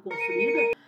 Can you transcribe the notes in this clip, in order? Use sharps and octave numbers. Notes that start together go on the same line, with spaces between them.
A#4 C#7
D#7
C#7
D#7
C#7
A#4 D#7